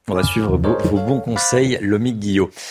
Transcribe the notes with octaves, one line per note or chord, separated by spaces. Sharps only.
G#5 B5 D6 F6
D#2 C3 E3
G#4 A#4 C5 C#5 D#5
A4 C#5 F5
C5 F5 B5 D6 F#6 A6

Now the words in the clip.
On va suivre vos, vos bons conseils, Lomique Guillot.